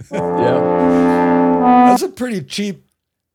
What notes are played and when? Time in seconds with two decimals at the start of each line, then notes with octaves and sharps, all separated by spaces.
0.12 F2 F3 D4
0.79 C4
1.56 B3